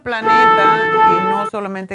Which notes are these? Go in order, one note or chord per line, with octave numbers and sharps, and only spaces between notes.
A4
A4